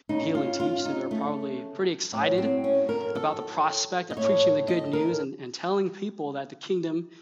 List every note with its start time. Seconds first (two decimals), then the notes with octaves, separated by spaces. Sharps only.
0.09 C#3 A3 D#4
0.35 F4
0.60 F4
0.85 D#4
1.11 A3
2.12 A2 F#3 A3
2.38 C4
2.64 C#4
2.89 A#4
3.15 A4
4.10 D#5
4.17 A2 A3 C#5
4.68 D#5
4.93 A#4